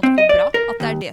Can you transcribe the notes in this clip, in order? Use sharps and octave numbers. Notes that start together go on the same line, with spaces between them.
C4
D#5
D5
A#4
D#2